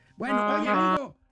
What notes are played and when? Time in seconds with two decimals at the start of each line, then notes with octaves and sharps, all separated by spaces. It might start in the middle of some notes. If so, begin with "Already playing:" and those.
0.28 G#3
0.67 G#3
0.74 F#3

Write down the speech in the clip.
Bueno, oye, amigo,